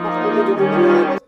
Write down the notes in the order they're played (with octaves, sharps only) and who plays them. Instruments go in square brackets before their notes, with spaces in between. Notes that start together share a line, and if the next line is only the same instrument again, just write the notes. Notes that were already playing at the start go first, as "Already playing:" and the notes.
Already playing: [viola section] F3 A#3 D#4
[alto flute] G#4
G#4
G4
[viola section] D#3 G3 C#4 [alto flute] G4
[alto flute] F4